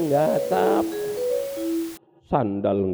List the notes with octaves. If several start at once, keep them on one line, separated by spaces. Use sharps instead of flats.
D#5
C#5
B4
A4
E4
G#4
B4
C#5
C#5
E4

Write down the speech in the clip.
ngasap. Sandal